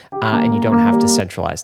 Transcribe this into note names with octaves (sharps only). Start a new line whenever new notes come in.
G4
A#3
A#4
A#3
G3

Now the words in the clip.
uh, and you don't have to centralize.